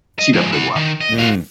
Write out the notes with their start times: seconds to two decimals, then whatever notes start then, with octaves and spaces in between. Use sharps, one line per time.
0.19 D#5
0.33 F3 G#3
0.52 E4 F#5
0.76 D#3
1.01 D#5
1.19 F#4 F5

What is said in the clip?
difficile à prévoir. Hmm.